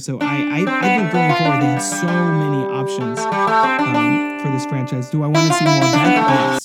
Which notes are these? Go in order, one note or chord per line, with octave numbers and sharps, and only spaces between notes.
D4
C4
B3
A3
B3
F4
D4
B3
G3
G3
G3
A3
A3
G3
A3
C4
D4
D4
E4
F4
E4
E4
D4
B3
A3
C3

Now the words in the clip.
So I I, I think going forward they have so many options um, for this franchise. Do I want to see more Beth? Yes.